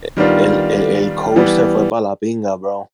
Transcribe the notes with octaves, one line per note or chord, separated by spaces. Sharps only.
D#3 G3 B3 D4 F4
E3 G3 B3